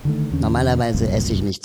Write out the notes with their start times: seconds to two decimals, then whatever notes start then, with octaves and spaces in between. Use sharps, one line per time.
0.05 D3 D#3 A3
0.32 E2 D3 C#4
0.94 F#1 C2 F#2 A#2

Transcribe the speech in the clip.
Normalerweise esse ich nicht